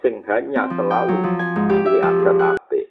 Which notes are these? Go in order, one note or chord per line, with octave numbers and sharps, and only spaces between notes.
C4
F3
G5
F#3
F3
G#5
G#2
G4
E5
F3
G#4
F#6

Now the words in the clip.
sing hanya selalu duwe adat apik,